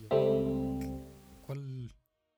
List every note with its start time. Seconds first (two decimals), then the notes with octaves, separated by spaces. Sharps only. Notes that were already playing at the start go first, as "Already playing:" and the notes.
0.11 C#2 G3 C4 A4 E5